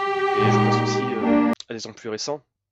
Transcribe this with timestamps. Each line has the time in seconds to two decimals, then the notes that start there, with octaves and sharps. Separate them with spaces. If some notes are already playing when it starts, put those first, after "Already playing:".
Already playing: G4
0.40 A#2 G#3 D#4
1.21 A#3 D4